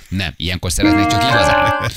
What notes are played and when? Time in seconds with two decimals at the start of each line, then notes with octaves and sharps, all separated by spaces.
0.83 A#3 D#4 C7
1.30 C#4 D4 C6 G6 G#6